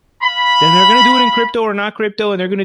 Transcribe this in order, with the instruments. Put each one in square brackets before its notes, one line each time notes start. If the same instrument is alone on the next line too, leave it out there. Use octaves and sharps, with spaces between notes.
[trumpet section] F5 B5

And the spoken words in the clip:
then they're going to do it in crypto or not crypto, and they're going to